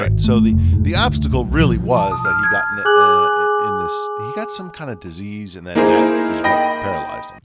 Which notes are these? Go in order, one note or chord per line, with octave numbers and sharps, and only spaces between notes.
G#1
A3
F1
G#2
D2
B1
F3
A5
D#6
F6
G#6
G#4 G#5 D6 F#6 F#7
A#3 D#4 E4 G#4 A#4 C5
D#5 G5 B5 A#6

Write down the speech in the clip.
Right. So the the obstacle really was that he got in, uh, in this he got some kind of disease and then that is what paralyzed him.